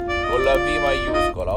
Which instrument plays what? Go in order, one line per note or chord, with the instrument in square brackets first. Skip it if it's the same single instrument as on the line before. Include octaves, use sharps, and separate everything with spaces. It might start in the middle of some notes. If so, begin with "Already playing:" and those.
Already playing: [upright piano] F4
[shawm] D5
D#5
D5
[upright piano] F4 [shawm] D5
[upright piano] D#4
[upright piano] F4 [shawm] D#5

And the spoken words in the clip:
con la V maiuscola.